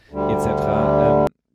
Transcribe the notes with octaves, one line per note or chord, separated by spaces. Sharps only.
D2 D3 G3